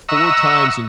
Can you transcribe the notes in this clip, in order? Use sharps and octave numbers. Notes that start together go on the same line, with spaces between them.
D#5 E5 F#5 A#5 C#6 E6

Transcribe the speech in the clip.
four times in